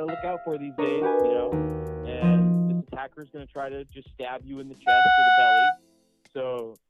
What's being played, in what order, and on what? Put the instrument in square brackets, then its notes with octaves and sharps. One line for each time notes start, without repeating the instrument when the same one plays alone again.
[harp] E5 F5 F6 A#6 C7
D4 A#4 C#5 D#5
F#4 G4 B4 G#5
D#2
F3 D#5
[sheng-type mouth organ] F#5